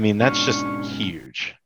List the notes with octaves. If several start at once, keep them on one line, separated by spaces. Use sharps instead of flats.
G#2 B2 C#4 D4 F5 C#6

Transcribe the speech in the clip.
mean, that's just huge